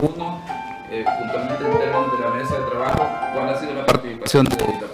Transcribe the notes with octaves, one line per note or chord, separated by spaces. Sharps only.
A5
G5
F5
E5
D5
A4
A#4
C5
D5
E5
G5
F5
G5
G5
A5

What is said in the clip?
uno, eh, puntualmente en términos de la mesa de trabajo, ¿cuál ha sido la participación de